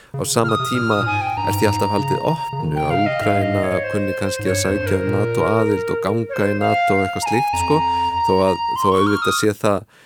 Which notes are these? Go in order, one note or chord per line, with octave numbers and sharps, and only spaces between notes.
C#3
C#3 F6
D#6
C3
A#2 F6
D#6
A#2
G#2 G#5
G5
G2 A#5
G#2
G2
G#2
C#3
C#3
D#3
G5
C#3
C3 F5
D#5
G#2 F5
D#5
C#5
C5
G#2
G2 C#5
F2 C5
G2
A#4
A#2
C#5
C5
F5
A#5
G#5
F2 A#5
A#5
A#5
C6
C#6
F6
D#6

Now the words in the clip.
Á sama tíma er því alltaf haldið opnu að Úkræna kunni kannski að sækja um NATO aðild og ganga í NATO og eitthvað slíkt sko þó að, þó að auðvitað sé það